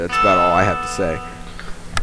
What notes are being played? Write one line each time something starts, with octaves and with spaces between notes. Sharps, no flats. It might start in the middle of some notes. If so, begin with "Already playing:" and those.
B3 A4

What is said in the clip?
That's about all I have to say.